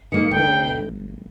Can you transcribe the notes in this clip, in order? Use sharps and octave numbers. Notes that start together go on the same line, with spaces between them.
D#3 A#3 C#7
D2 G5